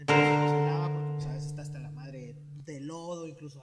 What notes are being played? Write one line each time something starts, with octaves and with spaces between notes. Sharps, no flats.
D3 A#4 C5